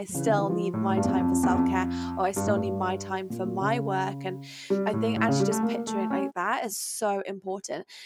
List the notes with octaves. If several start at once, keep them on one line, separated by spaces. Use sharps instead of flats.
C#3
D3
E3
F3
A2
A2
G2
E2
F2
F2
F2
E2
F2
G2
A2
G2
A#2
A#2
C#3
G3
A2
A2
C#3
G3
A3
A#3
A3
C#4